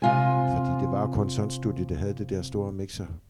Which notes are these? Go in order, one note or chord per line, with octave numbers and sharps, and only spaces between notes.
C3 F4 G#5